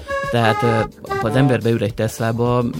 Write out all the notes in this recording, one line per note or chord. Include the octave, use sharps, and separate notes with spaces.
C#5
G#4
G4
D3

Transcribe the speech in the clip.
Tehát ö, az ember beül egy Teslába,